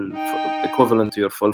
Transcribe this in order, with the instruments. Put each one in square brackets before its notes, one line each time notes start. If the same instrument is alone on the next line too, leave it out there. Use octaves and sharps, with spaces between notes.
[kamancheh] D#4 G5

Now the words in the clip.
equivalent to your full